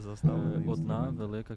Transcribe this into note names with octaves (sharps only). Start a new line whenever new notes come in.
D#3 E3 G3 B3